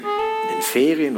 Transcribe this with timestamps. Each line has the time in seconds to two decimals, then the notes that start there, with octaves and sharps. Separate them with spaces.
0.05 G#4
0.19 A4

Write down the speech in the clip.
in den Ferien